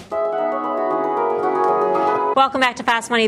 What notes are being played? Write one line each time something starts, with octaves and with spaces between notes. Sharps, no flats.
G#3 E5
G#5
F#5
B3 D#4 E5
C#5
G#3 B4
F#4
C#4 E4 G#4
B4
A#3 A#4
G#4
C#4 E4 F#4
G#4
F#3 G#4
G#4
A#3 E4 G#4
B4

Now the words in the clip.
Welcome back to Fast Money.